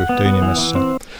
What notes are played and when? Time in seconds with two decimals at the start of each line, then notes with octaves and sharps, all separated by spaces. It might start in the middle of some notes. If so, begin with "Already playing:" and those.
Already playing: F#5
0.09 B3
0.26 B3
0.42 E3
0.58 E3
0.75 C4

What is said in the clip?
ühte inimesse